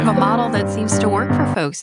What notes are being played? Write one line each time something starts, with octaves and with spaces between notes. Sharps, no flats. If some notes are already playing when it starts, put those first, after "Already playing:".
Already playing: D#2 D#3
C4
G2
G2
G1